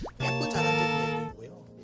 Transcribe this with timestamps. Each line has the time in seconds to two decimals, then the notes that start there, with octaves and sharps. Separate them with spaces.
0.20 C3 A#3 C#5 A5
0.55 D#3 A4 A#4 A5